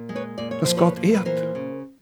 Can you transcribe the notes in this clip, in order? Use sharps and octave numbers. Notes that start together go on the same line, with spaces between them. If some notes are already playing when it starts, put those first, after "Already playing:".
Already playing: A#2
G#3
B4 C#5
A#2 D5
C#5
F3 C5
B4 C#5
A#2
B4
E3 A#4 C5
C#3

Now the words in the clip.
das Gott ehrt